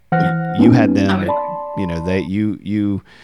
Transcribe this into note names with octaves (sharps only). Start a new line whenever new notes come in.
E3 C5 F#5 F6 F#6 A#6
A#3 B3 C#4 D#4 G4 B4
D5 A5 B5 C6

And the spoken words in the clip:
Yeah. you had them you know they you you